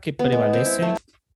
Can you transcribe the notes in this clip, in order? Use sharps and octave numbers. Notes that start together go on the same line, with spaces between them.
B3
G#3
C4
E4
A3